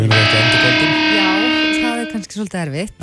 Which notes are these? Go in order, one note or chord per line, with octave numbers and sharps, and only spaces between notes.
D#4 E5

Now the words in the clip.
Ef hún er eftir endur góldin? Já, það er kannski svolítið erfitt.